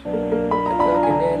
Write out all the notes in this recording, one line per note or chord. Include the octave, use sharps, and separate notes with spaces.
A#3
A#3
A#3 B5
F4 A#5
B5
F4
A#5
G#5
D3 A#5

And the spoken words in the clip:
Like looking in